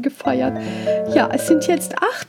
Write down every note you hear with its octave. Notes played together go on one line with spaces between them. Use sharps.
A2 F5
A2
E5
F#3
A3 D#5
A2 D5
C#5
A2
C#5
F#3 C5
F#3